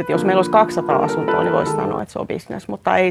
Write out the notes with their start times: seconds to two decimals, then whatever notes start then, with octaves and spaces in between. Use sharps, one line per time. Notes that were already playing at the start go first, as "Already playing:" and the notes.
Already playing: B4
0.15 D3 F3 A#3
0.90 D3 G3 A#3 A#4
1.02 A4
1.09 A#4
1.28 A4 B4
1.46 A#4
1.66 D#3 G#3 A4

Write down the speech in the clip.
Että jos meillä olisi 200 asuntoa, niin voisi sanoa, että se on bisnes, mutta ei